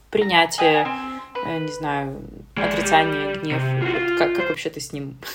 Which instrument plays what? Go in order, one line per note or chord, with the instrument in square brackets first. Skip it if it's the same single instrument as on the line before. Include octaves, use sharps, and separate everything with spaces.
[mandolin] A#5
G4 B4 D#5 G#5
A#4 G#5
C4
B4
[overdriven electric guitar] G#3 D5
G3
C3
F4 F#4
F4
C5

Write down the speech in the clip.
Принятие, не знаю, отрицание, гнев? Вот как, как вообще ты с ним?